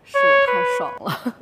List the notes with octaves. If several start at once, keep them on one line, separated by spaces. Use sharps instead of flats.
C#5
B4